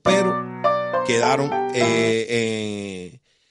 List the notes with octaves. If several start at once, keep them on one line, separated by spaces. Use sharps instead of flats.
B2 F#3 D5 D6
D5 D6
C5 C6
A4 A5
G4 G5
A2 E3 G3 E4 E5